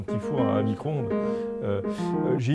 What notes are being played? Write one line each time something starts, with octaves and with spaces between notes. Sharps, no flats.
G#3
A#3
C4
A#3
G#3
A#3
G#3
F3
D#3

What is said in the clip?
petit four à micro-ondes. Euh, euh, j'ai